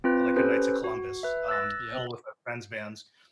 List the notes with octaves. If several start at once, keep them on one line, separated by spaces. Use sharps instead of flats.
C4 F4 B4
C#4 G4 A4 B4 C5
F#4
B4 E5
E6 F#6 A6 A#6